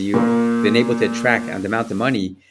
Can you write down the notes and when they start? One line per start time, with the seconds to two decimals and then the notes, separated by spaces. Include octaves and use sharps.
0.14 A#2 A#3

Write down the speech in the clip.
you've been able to attract and the amount of money,